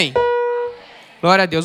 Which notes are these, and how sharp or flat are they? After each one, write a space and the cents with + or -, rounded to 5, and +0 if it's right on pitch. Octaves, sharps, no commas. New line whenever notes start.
B4 -45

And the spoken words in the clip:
amém. Glória a Deus.